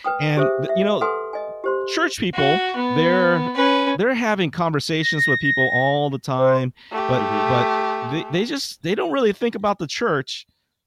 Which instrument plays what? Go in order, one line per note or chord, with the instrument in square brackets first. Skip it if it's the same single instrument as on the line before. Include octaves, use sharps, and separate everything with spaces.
[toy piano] B4 G5 D#6
G4 G#4 C5 E5 D#6
E5
A4 B4 F#5 G#5 C6 D#6
D#5 G#5
G4 C5 C6
[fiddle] F#4
B3
C#4 B4
[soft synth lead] A#6
C5
[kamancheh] A3 G4